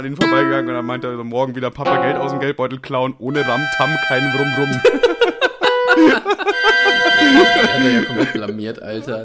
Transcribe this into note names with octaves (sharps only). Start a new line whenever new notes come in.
E4
F3 C4 C#4 F#4
E5 G5
B4
B4 F5 G6 B6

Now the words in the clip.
an ihn vorbeigegangen und dann meinte er morgen wieder Papa Geld aus dem Geldbeutel klauen, ohne Ram-Tam, kein Wrum-Wrum. die hat er ja komplett blamiert, Alter.